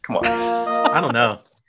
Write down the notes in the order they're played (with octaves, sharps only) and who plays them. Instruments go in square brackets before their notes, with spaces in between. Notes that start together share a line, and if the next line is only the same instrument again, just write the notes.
[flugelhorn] A#3 [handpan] F4 F5
[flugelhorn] A#3 [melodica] D#5